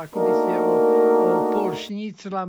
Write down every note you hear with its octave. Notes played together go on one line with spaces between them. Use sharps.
A3 A#3 D4 D#4 F#4 A#4